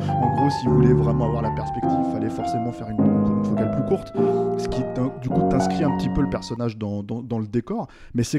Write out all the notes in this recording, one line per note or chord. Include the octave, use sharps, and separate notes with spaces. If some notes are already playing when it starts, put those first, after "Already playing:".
Already playing: G1 G2 D3 F3
G5
G#5
G#5
A5
D2 D3 F#3 A3
A#5
A5
G5
F2 C#3 E3 G5
F5
A1 G#2 D#3 G#3 B3
E5
A#1 A#2 G3
D#5
F#1 F#2 C#3 F#3 A#3 F5
F#5
A#5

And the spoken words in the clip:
en gros, s'ils voulaient vraiment avoir la perspective, il fallait forcément faire une, focale plus courte, ce qui du coup t'inscrit un petit peu le personnage dans, dans, dans le décor, mais c'est